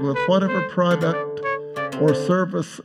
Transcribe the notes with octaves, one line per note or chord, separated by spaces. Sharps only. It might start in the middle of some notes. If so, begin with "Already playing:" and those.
Already playing: D3 D4
B4
C5
D3 D4
D3 D4
D5
C#5
C#3 C#4 D5
C3 C4
D3 D4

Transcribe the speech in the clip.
with whatever product or service